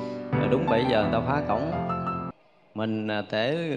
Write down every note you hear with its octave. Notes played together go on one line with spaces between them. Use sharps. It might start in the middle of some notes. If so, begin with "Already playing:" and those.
Already playing: B2 G3 D4 B5
D2 D3 G3 B3
A5
G5
E2 B2 B3 D4 E5
D5
D5
E5
F2 C3 F3 A3 F5
E6
E6